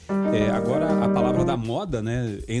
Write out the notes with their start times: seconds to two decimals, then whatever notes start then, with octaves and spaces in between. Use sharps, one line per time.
0.09 G3
0.25 D#4
0.41 G3
0.56 A#3
0.73 D#4
0.88 G3
1.04 G3
1.20 D#4
1.36 F3